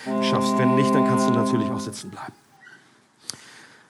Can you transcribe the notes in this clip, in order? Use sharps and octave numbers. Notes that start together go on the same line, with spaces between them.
C3 G#3 C4